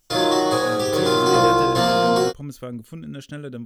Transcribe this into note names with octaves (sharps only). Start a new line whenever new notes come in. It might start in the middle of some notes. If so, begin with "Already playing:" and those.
D#3 F#3 F4
F#4
G#2 G#4
G4
D#3 F#3
F4
F#4
C2 F4
C3 F3 A#3 F4
F#4